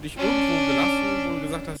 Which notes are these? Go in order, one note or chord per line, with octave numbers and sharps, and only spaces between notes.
C#4 D4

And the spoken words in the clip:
dich irgendwo gelassen, wo du gesagt hast,